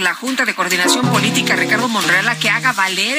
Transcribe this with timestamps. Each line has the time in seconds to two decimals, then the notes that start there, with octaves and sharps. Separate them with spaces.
0.84 C#4 D#4 F4 B4
1.03 C#3 F3 B3
2.04 D#3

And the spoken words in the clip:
la Junta de Coordinación Política, Ricardo Monreal, a que haga valer